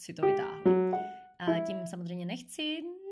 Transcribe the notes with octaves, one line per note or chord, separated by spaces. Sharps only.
G4
F#3
F#5
E4